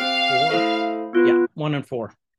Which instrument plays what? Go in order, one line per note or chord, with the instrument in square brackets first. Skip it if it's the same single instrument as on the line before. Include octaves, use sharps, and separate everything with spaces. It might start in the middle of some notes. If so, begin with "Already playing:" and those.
Already playing: [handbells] C4 G4 C5 G5 [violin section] F5
[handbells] A3 E4 A4 C5
B3 F4 B4